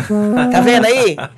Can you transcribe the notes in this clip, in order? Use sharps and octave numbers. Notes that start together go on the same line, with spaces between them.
G#3
B3
B3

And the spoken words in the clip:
tá vendo aí?